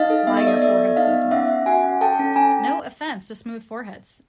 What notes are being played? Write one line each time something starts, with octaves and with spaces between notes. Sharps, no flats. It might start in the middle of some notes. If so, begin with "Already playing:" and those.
Already playing: D#4 D#5 F5
A4
B3 E5
D#5
A4 D5 E5
B3 D5 E5
B3
D#4 D#5 F5
B3
C#4 E5 F#5
C#4
F#4 F#5 G#5
C#4
A4 G5 A5
C#4
C#4 G#5 A#5
C#4